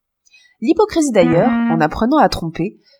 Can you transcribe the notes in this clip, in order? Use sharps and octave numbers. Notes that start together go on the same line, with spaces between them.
B3
D#3
A#3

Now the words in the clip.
L'hypocrisie d'ailleurs, en apprenant à tromper,